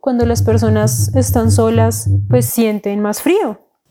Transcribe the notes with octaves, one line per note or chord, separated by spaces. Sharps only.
F2
G2
G2
G#2
A#2
G#2
G2
F2
G2
G#2
G2
A#2